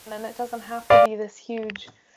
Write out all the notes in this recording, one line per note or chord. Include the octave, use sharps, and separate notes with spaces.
D5 F5